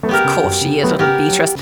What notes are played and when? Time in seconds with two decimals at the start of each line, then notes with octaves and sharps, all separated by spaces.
0.09 B3 G4 A#4
0.99 B3 G4 A#4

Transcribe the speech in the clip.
Of course she is, little Beatrice.